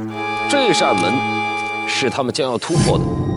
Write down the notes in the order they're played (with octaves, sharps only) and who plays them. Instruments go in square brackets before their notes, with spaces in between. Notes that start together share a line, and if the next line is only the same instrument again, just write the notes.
[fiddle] G#4 D6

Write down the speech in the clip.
这扇门是他们将要突破的